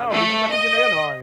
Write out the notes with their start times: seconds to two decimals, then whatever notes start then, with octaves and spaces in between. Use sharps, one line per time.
0.14 A3
0.52 D#5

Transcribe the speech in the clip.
Não, não, o vídeo não. tá com delay enorme.